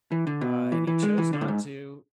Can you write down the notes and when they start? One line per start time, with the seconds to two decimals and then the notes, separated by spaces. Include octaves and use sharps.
0.12 E3
0.27 D3
0.41 B2
0.72 E3
0.87 E3
1.03 G#3
1.18 E3
1.33 D3
1.41 A2
1.48 G#2